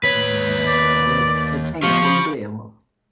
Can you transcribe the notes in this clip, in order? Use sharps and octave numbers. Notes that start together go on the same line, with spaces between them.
D#2 B4 C#5
D5
F3 B3 F4 G4 C#6
G4 B5